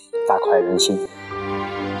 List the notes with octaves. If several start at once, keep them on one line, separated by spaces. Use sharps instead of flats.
A#4
G#4
F4
G4